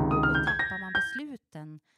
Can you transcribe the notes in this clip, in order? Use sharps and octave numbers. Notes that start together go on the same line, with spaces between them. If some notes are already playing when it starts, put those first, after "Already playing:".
Already playing: C#2 C3 D#3
D#6
F6
G6
G#6
A#6
G6